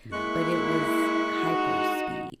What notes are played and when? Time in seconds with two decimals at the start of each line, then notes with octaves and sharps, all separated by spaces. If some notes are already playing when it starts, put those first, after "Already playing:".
0.12 G#3 A#3 E4 C#6 F#6
1.37 D#4 F#4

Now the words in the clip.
Yeah. But it was hyper speed.